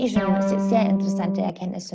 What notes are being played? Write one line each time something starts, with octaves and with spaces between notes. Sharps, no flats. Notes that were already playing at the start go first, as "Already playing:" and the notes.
G3